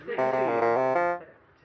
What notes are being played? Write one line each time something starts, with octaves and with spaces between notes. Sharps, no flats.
C3
C3
A#2
A#2
C3
F3